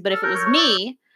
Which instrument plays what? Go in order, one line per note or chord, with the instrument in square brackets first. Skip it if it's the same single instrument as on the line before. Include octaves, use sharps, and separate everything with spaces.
[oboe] A4 [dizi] F6
[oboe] A#4 [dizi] G6
[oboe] C#5
C#5
[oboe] D5 [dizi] E6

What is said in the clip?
But if it was me,